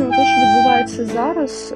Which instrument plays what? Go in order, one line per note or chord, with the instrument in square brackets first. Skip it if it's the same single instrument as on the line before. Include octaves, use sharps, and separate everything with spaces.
[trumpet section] G5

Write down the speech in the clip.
на те, що відбувається зараз,